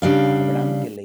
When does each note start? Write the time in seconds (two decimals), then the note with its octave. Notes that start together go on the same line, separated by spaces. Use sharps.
0.02 C#3 G3 D4 F5